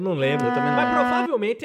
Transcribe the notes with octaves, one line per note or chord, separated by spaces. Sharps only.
B3